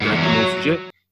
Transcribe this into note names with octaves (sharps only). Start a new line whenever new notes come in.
G#2
E2
F#3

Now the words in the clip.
directement au sujet